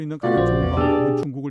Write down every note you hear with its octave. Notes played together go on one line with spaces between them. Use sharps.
A3 B3 F4 F#4 D5
A#1 C5
E2 B3
B2 D4 G4 G#4 E6